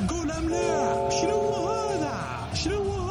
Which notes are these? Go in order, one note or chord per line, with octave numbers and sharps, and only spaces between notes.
A3 G4 A4 C#5 F5 A5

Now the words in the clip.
جول أم لا شنو هذا؟ شنو